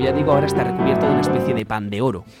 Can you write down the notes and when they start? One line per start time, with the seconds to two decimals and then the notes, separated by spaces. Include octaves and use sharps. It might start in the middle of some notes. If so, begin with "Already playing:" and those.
Already playing: F#1 F#2 F#3
0.08 C4
0.32 G3 G4
0.55 F#3 F#4
0.79 A1 G2 E3 F#3 A3 E4
1.03 D3 D4
1.26 C4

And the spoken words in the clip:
ya digo ahora está recubierta de una especie de pan de oro.